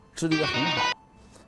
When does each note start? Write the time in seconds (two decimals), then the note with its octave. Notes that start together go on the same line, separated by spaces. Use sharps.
0.32 G4
0.43 F#4
0.54 D#4
0.66 D#4
0.77 B4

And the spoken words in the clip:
治理的很好，